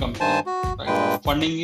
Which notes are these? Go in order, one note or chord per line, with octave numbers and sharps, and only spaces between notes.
G2 D#3 C5 G#5 A5
F#4
G2 A#2 G#3 B4 G5